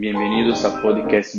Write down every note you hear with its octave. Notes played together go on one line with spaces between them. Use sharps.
B4 G#5 A5 C6
E1 C#3 G4
G#1 C4 D#4 G4 D#7 G7
E6 G6 D#7
A3 A#4 D#5
G#2 A#3 C4 C#4 D#4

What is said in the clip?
bienvenidos a Podcast